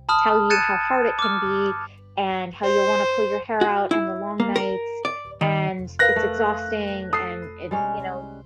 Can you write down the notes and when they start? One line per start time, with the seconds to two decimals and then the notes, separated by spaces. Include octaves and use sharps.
0.09 A5 B5 D#6 F6
0.50 F#6 G#6 A6 C#7 D#7 E7
1.19 D6 F6
2.63 C5
3.61 F#4
3.91 E4
4.40 A#3
4.56 A#4
5.05 D5
5.41 D#3
5.99 A#4 B4 F5 F#6 A#6
6.16 A3
7.13 A4 D#6 C7
7.71 G3 G#3 C#4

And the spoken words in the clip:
tell you how hard it can be and how you'll want to pull your hair out and the long nights and it's exhausting and it you know